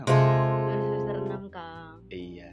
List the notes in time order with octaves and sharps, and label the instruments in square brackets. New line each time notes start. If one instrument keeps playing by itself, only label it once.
[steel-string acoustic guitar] C3 G#3 F4 G#4 A4